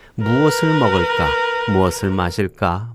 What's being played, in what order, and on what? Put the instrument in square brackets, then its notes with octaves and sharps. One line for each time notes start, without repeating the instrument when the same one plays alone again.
[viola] A#4 B4